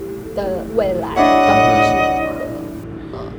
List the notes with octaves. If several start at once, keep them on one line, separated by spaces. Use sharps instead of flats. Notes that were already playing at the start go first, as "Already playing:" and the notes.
D4 E4 C#5 D#5 F#5